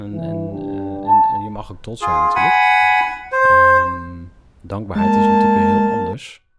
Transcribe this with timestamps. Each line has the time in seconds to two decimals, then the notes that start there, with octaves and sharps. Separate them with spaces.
0.12 E3
0.48 G2
1.05 A5
2.01 F4 G#4
2.35 F#5 G#5 B5
3.32 C5
4.95 G#3 A#3 A5